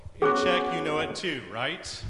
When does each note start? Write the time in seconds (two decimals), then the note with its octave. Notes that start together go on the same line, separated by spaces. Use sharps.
0.22 B3 C#4 F#4 G#4 D6